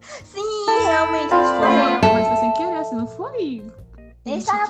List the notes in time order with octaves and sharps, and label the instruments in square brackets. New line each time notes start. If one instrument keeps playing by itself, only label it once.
[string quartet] E4 [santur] A4
[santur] C4 F4 B5 [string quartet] D5
[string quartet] A3 C#4 F4 [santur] C5 B5
[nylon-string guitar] A4 E5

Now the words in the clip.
Sim, realmente a gente Foi uma- correu. mas foi sem querer, assim, não foi. Ele gente tava quis.